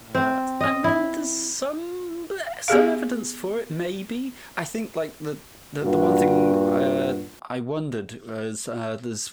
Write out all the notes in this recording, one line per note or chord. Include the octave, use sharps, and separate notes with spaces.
C4
D#5
E4
B3 G4 G#4 F5
G2 A#2 F#4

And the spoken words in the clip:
Uh, I mean, there's some some evidence for it. Maybe I think like the the the one thing uh, I wondered was uh, there's